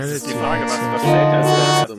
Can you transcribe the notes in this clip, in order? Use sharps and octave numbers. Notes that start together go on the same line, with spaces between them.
A#3 D4
D3 F3 D#4
D#3 F#4